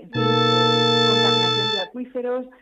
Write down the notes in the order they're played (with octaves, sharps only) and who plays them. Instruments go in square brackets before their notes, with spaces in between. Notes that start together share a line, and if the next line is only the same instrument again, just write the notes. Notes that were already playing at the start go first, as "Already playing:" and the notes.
[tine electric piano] B2 D#4 B4 [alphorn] A#3 [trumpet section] A4 [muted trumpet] A5